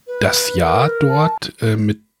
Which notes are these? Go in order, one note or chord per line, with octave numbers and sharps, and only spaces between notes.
B4
A#4
A5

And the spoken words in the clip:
das Jahr dort äh, mit